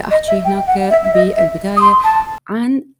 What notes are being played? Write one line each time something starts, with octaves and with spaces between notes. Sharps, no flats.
D#5
E5
G5
F#5
E5
E5
D#5
E5
D#6
C6
A5